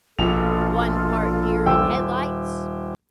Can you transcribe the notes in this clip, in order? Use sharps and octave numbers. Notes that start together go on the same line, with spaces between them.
A#1 B2 F4 A4 F7
D#1 G5 E6